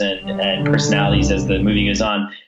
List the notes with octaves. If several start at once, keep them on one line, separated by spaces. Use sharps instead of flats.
G3
D3
C2
B1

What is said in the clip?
and and personalities as the movie goes on.